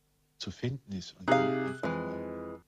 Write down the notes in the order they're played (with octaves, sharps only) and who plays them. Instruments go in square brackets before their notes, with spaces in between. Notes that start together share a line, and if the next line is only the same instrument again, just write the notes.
[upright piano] C3 G#4 F#6 [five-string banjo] D#4 F5
[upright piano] F2 [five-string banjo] E3 G#3